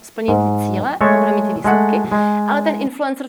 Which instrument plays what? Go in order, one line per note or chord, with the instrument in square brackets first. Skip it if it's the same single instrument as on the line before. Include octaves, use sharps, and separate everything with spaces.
[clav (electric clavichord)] G#2
G#3 A3 A4 C#5
G#3 A3 F#5
G#3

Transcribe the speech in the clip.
splnit ty cíle a bude mít ty výsledky, ale ten influencer